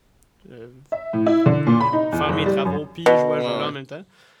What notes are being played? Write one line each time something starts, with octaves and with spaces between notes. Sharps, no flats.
E5
A2
E4
D3
A#2
B5
D#4
E2
F#1
G3
F#2
B2